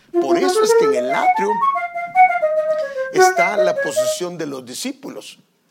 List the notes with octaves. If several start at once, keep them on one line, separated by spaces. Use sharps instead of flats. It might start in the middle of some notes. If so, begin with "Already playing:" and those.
F4
F4
F#4
A4
A#4
A4
D#5
F5
F#5
A5
A#5
C#6
F5
F5
F#5
F5
D#5
D#5
D#5
C#5
C5
F#4
F5
D#5
C#5
D#5